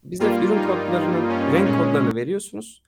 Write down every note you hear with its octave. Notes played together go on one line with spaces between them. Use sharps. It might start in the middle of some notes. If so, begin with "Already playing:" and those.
G2 G3 A#3 F4
D#4
C#4
A#2 G#3 C#4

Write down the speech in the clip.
Bize ürün kodlarının renk kodlarını veriyorsunuz.